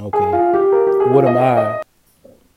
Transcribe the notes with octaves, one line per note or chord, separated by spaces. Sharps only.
G#4
F4
G4
A#4
G4
G#4
F4
D#5
D#5
D#5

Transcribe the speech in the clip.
Okay, what am I